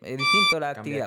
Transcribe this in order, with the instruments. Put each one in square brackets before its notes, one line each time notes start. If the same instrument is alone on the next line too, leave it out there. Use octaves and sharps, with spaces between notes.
[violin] D6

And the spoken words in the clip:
Es distinto a la Cambia actividad.